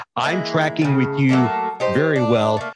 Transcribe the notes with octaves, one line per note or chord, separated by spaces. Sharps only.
E3 G#3 A#3 E4
A2 C#3
F#3 A3 A#3 A4
D#4 G4 C5
D4
A3 A#3